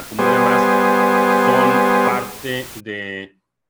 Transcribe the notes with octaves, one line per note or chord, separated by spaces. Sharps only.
G3 B3 G#4 C5